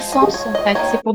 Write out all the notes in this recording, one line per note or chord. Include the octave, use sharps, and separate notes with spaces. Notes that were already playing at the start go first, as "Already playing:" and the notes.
Already playing: F3 G#3
D#5
C#5
D#5
D#3 A#3 D#4 C#5